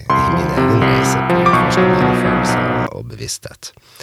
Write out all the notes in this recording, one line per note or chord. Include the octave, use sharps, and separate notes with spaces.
C2 C6
F3
C3
C2
C2
F3
D6
B1 C#6
F#3
B2
B1
B1